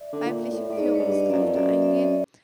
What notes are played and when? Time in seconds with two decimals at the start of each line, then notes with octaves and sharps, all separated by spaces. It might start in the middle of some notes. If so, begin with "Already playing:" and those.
Already playing: D5 E5
0.12 D3
0.26 A#2
0.51 A2
0.69 A2
0.73 D5
0.77 G#2 C#5 D#5
0.94 G#2 B4 C#5
1.04 G2
1.12 C#5 D#5
1.22 F5
1.29 F#2 D5 E5
1.42 F2
1.55 F#2 D5 E5
1.82 D5 E5
1.99 C#5 D#5